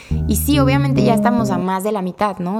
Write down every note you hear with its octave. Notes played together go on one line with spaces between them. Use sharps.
D#2
C#3
G#3
C3